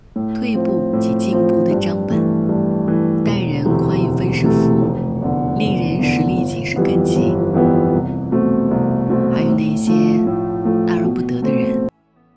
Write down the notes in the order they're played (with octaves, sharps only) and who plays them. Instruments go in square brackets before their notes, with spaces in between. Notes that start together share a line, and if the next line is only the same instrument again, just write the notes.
[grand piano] A2
F3 C4
A2
F3 C4
G2
E3 A3
G2
E3 A3
E1
D2 C3 E3 A3
E1
D2 C3 E3 A3
F1
E2 D3
F1
E2 D3
G1
F2 E3 G3 B3
G1
F2 E3 G3 B3
C2
B2 A3 C4
C2
B2 A3 C4
A2
F3 A3
A2
F3 A3
B2
A3 C4